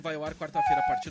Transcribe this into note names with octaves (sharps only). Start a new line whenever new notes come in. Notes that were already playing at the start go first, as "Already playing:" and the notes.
G#5
F#5